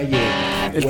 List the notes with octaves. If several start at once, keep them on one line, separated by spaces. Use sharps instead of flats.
G3 C#4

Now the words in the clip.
ayer. ah, El huevo".